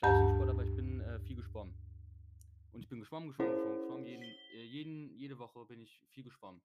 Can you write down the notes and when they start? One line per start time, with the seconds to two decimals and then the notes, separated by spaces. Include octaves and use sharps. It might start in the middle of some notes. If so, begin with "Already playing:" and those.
0.03 D2 G2 G4 A5 G6
3.40 C#4 E4 G#4 C5 C#5 F#5
4.21 B6 G7